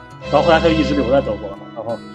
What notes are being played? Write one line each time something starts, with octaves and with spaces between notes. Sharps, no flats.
C#2 G3 C5 E5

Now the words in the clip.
然后后来他就一直留在德国了嘛，然后